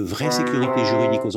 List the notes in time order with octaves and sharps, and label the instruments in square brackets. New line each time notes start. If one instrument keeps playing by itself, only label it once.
[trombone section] B2 B3
[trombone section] C3 [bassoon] C4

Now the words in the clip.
vraie sécurité juridique aux